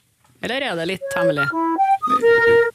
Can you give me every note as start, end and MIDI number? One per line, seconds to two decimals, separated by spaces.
1.02 1.28 73
1.36 1.49 89
1.51 1.75 64
1.78 1.93 79
2.02 2.15 87
2.20 2.65 70